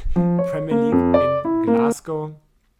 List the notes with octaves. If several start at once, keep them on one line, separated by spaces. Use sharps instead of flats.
F3
C#5
A#3
F2
D5
E4
A#3